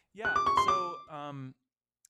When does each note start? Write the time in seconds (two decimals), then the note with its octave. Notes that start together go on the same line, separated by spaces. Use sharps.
0.25 F#6
0.36 D6
0.46 C#6
0.57 C6
0.68 D6